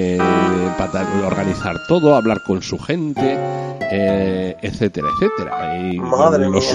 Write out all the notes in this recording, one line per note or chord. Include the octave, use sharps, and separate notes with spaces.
G3 E4 F#4 G4 B4 D#5
D#4
G#3
D#3
F6
C#3 C4 D4 F#4 F5 G5
E5
E2
D6
A4
F#5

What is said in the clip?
de, pata- organizar todo, hablar con su gente. Eh, etcétera, etcétera. Y Madre los mía.